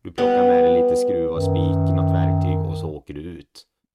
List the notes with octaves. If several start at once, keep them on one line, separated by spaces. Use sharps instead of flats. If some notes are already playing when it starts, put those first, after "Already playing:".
G3 B3 F#5
F#2 D#3